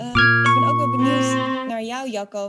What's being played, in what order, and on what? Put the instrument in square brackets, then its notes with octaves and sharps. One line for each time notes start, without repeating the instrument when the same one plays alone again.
[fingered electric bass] A#2 [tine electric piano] D6 F6 G#6
[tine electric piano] C#6
[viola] C4